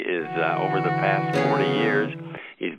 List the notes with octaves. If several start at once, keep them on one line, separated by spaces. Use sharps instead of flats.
D3 E3 F#4
C#3 B3 C#4 G#4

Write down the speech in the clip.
is uh, over the past 40 years, he's